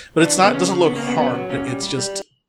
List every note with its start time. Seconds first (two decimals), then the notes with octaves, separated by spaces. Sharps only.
0.21 E3 D4
0.37 C#3
0.43 B3
0.53 C#3 C#4
0.69 C#3
0.85 C#3 B3
0.96 A#3
1.02 C#3 B3
1.17 F#3 B3
1.34 F#3
1.49 A#2 C#4
1.66 G3
1.82 G3
1.97 G3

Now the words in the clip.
But it's not doesn't look harmed. It's just